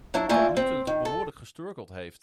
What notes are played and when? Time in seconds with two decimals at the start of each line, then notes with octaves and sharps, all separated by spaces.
0.14 F#3 D4 E4
0.29 A3 A#3 E4 F4 D5 G#5
0.57 C4
0.87 D#3
1.05 A4